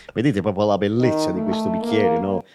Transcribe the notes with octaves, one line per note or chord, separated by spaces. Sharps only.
D#3
A3
A#3